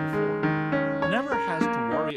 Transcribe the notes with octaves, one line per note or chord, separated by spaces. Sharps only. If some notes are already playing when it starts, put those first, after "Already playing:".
Already playing: D#3 C#4
G#3
D#3
C#4
C#5
A#4
A#3
D#4